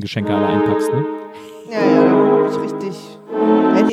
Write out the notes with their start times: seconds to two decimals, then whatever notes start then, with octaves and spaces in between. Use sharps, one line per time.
0.20 G#3 D#4 A4
1.75 D#3 G#3 C4 E4 G#4
3.29 F#3 A3 C4 D#4 A4